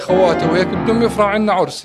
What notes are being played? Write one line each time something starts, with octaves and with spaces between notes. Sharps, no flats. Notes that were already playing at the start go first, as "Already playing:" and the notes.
F2 D#3 A#3 D4 C5
G#4
G4
F4
F2 D#3 A#3 D4 G4
D2 C3 F3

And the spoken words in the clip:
خواته وهيك بدهم يفرح عنا عرس